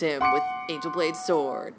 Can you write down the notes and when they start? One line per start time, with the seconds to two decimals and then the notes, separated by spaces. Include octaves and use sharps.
0.21 F#5 C6 D6 C#7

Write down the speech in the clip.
him with Angel Blade's sword.